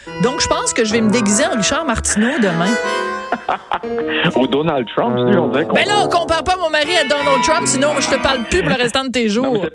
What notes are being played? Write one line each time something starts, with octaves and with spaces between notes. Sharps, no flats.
E3 B4 B5 F6
E5
A1 D#2 B2 C#5
C5 A#5 D6 D#6 F#6
A#3 E4 E5
D4
A#3 E4 G#4
B4
G#3 F#4 B4 C5
A#3
D#4
A#5
B2
A2
D2
A4 F#6
E2 A4 A#4 B5 A#6
C3 F#3 A#3 C#4
A#3 B3 D#4 E4 D5
G6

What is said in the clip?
Donc, je pense que je vais me déguiser en Richard Martineau demain. Ou Donald Trump, lui, on dirait qu'on. Mais là, on compare pas mon mari à Donald Trump, sinon je te parle plus pour le restant de tes jours.